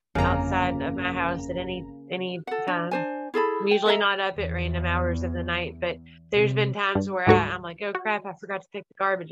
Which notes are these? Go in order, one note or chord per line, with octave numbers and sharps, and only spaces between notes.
G1 F2 C#3 A#3 A#5
A4 F#5
D4
D4 C5 G#5
E4 G#4 A4 B5
G5
A4 D#5 E5 A#5
E2
C3
G2
D2 G#2 G3 F#4 A4 C#6
F#4